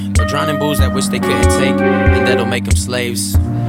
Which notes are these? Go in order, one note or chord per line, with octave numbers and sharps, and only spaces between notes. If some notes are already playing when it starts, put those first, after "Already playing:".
D#5
C#4 F#4 D6
F#4 G4 C5 G5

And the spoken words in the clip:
They'll drown in booze that which they couldn't take, and that'll make them slaves.